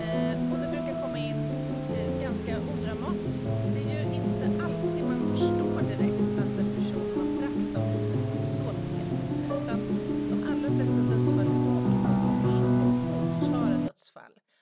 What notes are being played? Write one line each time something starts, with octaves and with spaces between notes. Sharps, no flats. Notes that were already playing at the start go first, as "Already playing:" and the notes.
Already playing: E3
B3
B3
E4
E4
E4
D3
D3
C4
C4
F2
C4
G#3
E2
E2
E2
G#3
C3
A2
G#3
A2
F3
G#3
G#3
E3
F4
B3
G#2
F4
G#2
C3
G#3
G#3
C3
G#3
G#3
G#4
D4
D4
G#3
A2
G#4
C3
D2
D2
F3
F3
C3
D4
D5
G#3
G#3
D4
G#3
D4
B2
B3
B2
D4
B2
B3
C2
C2
B3
B2
B3
B3
E3
E3
D4
B3